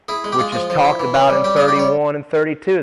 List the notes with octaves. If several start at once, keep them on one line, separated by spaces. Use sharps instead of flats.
E4 G#4
G#3
G4
G#3 F4
F3 F4
F3
E4
E3
C#4
G3
G3 G4
F4 G#4
G4
G3 C#5